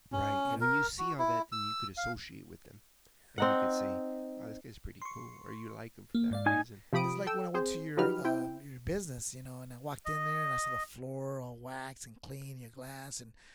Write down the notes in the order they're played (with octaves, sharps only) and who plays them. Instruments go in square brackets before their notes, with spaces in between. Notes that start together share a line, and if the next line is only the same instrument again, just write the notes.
[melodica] C#4
A#4
F#4
E4
E6
F5
[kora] C4 D#4 F#5
[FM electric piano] C6 C#6
A#3
G#2 D5 F5
[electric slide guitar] D#4 G#5
[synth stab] C3 F3 G4 B5 D#6 D7
A4 G5 E6
C4 G#4 C5
F3 F#3 D#4 G4 B4 F6
C4 E4 G5
[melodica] D#5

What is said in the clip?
Right. And when you see all that, then you could associate with them, and you could say, "Wow, this guy's pretty cool," or you like him for that reason. It's like when I went to your um, your business, you know, and I walked in there and I saw the floor all waxed and clean, your glass, and